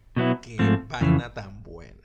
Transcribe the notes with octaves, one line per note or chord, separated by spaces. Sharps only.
B2 F#3 B3 E4
G#2 F3 A3 C4
F2 C#3 E3